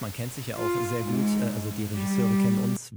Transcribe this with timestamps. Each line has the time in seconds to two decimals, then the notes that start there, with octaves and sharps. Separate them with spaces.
0.56 F4
1.04 G#2
1.93 G3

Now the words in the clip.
Man kennt sich ja auch sehr gut. Äh, also die Regisseure kennen uns.